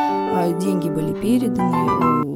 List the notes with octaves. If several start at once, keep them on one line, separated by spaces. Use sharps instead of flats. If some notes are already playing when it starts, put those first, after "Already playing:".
Already playing: D4 F#5 A5
G3
A4
G3
D4
G3
G3
B2
B3
B2 G5 B5
A5 C6
G3
B5 D6
B2 C6 E6